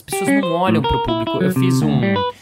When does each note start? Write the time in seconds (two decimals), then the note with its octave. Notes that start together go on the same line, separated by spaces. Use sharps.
0.13 G4
0.28 C#4
0.43 C5
0.68 A2
0.84 A#4
1.08 E4
1.27 E4
1.41 F#3
1.56 C3
1.82 D2
2.03 G3
2.16 B4